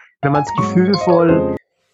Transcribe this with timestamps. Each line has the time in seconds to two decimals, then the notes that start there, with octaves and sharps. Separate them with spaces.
0.23 F5
0.35 G#5
0.47 A#5
0.58 G#2 F#3 C#6
0.93 C6
1.01 D#5
1.10 C#5
1.19 A#4
1.28 F2 C#3 F3 G#3 C5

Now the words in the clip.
Wenn man es gefühlvoll,